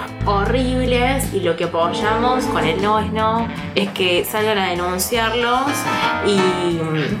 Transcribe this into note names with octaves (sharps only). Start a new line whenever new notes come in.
A1
A3 C4 D4 A4 A#4
F2
A#4
A2 C4 G#4 G5
B3 D#4 A4
A#3 D#4
C#3 D#4 F#4 A4